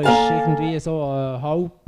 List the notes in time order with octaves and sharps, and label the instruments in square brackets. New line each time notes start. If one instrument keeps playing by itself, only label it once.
[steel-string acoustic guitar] A#3 A4 F5 G#5 A5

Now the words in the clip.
Ist irgendwie so ein halb,